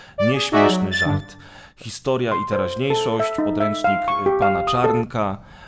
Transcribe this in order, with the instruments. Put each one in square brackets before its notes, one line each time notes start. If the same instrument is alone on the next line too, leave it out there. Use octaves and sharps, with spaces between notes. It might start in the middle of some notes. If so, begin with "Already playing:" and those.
[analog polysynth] D5
G#4
D#4 F#4 G#4 D5 E5
F#3
A6
G2 D3
[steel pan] C6
C5
A4
E5
D#4
E5
F5
C#6
G4
F5
D#6
A4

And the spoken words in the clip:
nieśmieszny żart. Historia i teraźniejszość, podręcznik y, pana Czarnka,